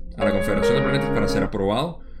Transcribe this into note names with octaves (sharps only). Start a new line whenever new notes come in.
G#3 C#5
G#3
A#4
C#3
C#4
C#3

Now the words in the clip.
a la Confederación de Planetas para ser aprobado